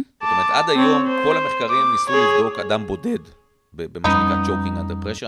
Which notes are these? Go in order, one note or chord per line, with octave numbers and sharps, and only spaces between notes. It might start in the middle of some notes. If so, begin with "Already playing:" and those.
A5 D6
C4 C#5
C5
D6
G#4 C#5
F2 G3 B3 C#4 D#4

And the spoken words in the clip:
זאת אומרת, עד היום כל המחקרים ניסו לבדוק אדם בודד, במה שנקרא choking under pressure.